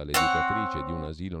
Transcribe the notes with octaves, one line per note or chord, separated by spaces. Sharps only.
C4 C#5 F#5